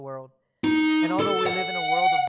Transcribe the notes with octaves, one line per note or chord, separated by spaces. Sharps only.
D#4
A4
F#5